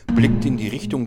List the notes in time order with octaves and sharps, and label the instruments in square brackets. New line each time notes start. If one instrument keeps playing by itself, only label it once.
[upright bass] A#3
A#2
G#3